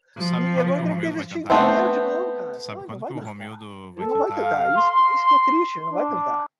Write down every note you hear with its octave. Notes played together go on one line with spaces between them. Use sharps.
F3
A3 B3 C4 C5
A4
F5
C6
D4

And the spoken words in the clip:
Tu sabe e agora que o quer investir em goleiro de novo, cara. Tu sabe não, quando que o Romildo vai ele não tentar... vai tentar. Isso, isso que é triste, ele não vai tentar.